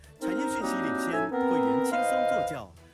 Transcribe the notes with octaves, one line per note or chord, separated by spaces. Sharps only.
C4 D#4 A#4
F#3 G3 A#3 C4 D4 D#4
A2 A3 C#4 D#4 E5 G#5
B3 C4 A#4
D#4 B4 C5 D#5 F5